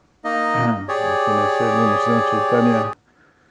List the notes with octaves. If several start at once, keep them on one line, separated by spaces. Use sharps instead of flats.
A#3 D#4 D#5
G4 G#4 C#5 D5